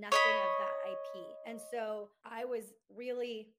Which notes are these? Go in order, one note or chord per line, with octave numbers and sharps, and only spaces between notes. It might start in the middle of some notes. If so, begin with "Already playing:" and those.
C#5 D#5 B5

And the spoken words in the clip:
nothing of that IP. And so I was really